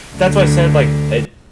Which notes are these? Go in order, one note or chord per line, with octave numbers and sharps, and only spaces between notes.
D2 D3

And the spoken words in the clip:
that's why I said like it,